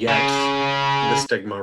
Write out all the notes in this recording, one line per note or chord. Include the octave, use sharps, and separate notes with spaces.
C#3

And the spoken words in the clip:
yet the stigma